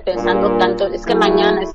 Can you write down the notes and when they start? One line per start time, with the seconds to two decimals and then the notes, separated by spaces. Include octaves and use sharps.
0.13 G2 A#2
1.06 F#3 A3 A#3 E4 F#4 G#4